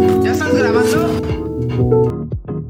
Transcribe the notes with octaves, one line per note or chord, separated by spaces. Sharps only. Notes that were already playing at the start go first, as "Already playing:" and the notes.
Already playing: F#2 A2 F#4
F#2
D#4
B4
A2
G#4
B3 A4
D#2
D#4
E2
B2
B2
A4